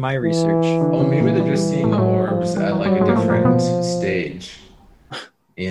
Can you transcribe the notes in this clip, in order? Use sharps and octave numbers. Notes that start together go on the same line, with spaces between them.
E3
D3 D4
C#3 C#4
A#2 A#3
G3
G3
A2 A3
G#3
A2 F#3 A3
F3 G3
E3 G3
F#3
F#3 G3
G#2 G#3
A#3
A2 F3 A3
A#2 A#3
B2 B3